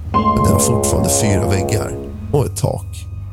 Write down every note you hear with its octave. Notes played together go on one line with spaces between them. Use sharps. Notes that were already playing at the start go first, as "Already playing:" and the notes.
C#2 G#3 A3 C6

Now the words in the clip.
men den har fortfarande fyra väggar och ett tak.